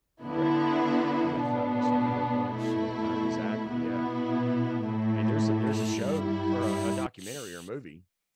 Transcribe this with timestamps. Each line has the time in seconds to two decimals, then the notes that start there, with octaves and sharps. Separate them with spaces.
0.22 D3 B3 E4
1.38 B2 B3 D4
2.54 B2 A3 E4
3.69 B2 B3 E4
4.85 A2 A3 E4
6.00 G2 G3 E4